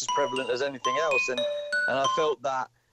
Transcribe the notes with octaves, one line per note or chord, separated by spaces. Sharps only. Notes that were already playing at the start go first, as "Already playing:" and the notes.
B5
F7
C6
D#7
D5
F#6
C6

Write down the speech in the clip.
as prevalent as anything else, and and I felt that